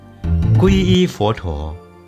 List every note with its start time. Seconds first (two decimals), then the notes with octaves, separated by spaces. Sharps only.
0.24 E2
0.42 A2
0.55 D#3
0.67 D2
0.81 A1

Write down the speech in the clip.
：“皈依佛陀，